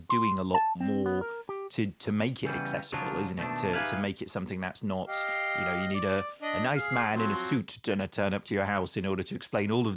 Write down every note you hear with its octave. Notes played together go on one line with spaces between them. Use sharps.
C6
A5
C4
B3
A#4
G4
C#3 E3 G3 B3
C#3 F3 F#3 D4 D#4 F4
B2 D#3 A3 D4
D#4 G4 G#4 B4 E5 F5
G4 D#5 F5
D5
D4 D#5
G#4 F5
F3 F#3 C4